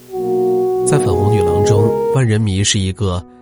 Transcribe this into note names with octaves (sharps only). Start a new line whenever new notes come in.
B1 A#2 A#3 F#4
B1 B2 A#3
G#4
C#2 B2 G#3
A#4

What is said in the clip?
在《粉红女郎》中，万人迷是一个